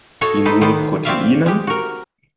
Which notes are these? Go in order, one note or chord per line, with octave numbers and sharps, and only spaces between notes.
F#4 A4 C#5 D#5
D#4 A4 B4 C5 D#5
D#3 B3 C5 D5
C4 F4 F#4 D5 E5 F5
G#3 G4
F#4 A#4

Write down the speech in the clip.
Immunproteinen,